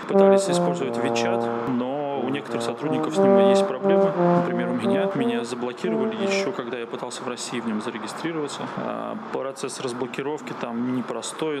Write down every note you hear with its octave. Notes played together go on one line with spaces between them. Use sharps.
G3
F3
A#2
A2
A#2
D#3
G3
G3
F3
F3
G3
A#3
A3
G3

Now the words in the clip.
Пытались использовать WeChat, но у некоторых сотрудников с ним есть проблемы. Например, у меня. Меня заблокировали еще, когда я пытался в России в нем зарегистрироваться. А процесс разблокировки там непростой.